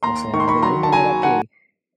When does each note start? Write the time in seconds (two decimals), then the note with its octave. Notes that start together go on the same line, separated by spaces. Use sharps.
0.03 D#2 A#5 C6
0.33 D#3 C#6
0.40 C6
0.48 B5 C#6
0.62 F#3 A#5 C6
0.83 A5
0.92 F#3 G#5 A#5
1.23 D#3 F#5 G#5